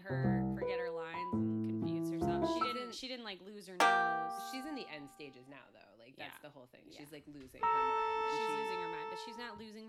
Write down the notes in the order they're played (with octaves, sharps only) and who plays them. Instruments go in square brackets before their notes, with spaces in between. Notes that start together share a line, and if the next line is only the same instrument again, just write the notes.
[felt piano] C3
C2
B4
B5
A2
E3
C#2
E4
E6
[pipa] A#3 G4
[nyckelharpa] A4 [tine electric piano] A#5 E6